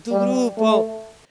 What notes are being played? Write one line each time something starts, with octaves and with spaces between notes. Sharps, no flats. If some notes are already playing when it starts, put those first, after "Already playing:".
G3
A3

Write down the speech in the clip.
tu grupo?